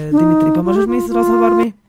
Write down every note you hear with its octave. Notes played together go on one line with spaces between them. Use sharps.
D4
D#4
F4
G4
F4
F4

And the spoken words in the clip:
Dimitri, pomôžeš mi s rozhovormi?